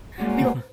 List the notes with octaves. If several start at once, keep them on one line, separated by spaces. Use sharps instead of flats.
A#2 G#3 C#4 F#4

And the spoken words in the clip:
Digo,